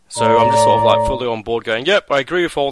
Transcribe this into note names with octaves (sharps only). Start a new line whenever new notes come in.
A2 D5 A#5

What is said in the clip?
So I'm just sort of like fully on board going, yep, I agree with all